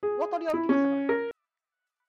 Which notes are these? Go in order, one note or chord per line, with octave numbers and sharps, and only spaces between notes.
G#4
E4
C#4
A#4